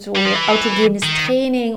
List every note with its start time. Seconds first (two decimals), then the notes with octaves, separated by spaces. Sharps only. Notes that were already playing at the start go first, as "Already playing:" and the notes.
0.16 G3
0.25 F3
0.35 E3
1.03 D#3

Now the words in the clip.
so autogenes Training